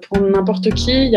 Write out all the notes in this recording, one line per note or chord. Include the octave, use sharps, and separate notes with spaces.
G3
F#3
D#1